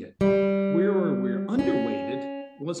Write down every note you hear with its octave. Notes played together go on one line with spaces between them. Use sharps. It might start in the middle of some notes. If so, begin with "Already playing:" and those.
G3
C#4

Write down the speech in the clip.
it. Where we we're underweighted was